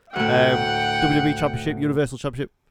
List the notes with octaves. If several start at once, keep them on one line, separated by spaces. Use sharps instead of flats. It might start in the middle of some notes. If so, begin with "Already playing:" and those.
D2 A2 F#5 G5